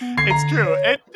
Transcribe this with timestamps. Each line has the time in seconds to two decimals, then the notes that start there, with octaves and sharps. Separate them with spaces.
0.01 B3
0.18 D3 G#6 C7
0.30 A#5
0.65 C#5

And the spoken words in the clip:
it's true. It